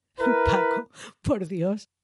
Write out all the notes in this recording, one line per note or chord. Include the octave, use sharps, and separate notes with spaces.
E4 A#4 B4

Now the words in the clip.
Paco, por Dios,